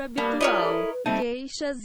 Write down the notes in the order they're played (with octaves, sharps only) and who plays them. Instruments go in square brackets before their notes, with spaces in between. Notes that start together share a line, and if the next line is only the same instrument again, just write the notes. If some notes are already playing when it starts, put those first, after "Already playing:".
[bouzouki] G3 D4 [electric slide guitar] A#3 [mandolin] B3 [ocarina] A#4
[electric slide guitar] E4 [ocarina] F4 [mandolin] A#4 C#5 D#5
[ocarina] A4
B4
[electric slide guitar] G3 C4 D#4 [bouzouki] A3 [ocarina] A#3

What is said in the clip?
habitual, queixas